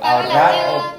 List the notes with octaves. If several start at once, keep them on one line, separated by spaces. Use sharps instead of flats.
D#5
B5
C5
G#5
E5